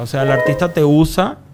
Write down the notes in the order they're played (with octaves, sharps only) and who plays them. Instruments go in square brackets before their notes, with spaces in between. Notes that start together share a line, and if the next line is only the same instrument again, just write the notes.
[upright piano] G#4 [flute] D#5
[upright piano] A4
B4
C5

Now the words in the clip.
O sea, el artista te usa